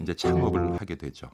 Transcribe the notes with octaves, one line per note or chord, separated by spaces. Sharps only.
F2 F#4
F3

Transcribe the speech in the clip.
이제 창업을 하게 되죠.